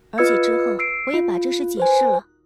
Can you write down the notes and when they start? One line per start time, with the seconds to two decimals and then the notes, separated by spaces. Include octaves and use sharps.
0.18 F4 B4 D#5 E6 G#6 C#7
0.79 E6 C7 D7
1.14 F4
1.77 B4 C5 G#5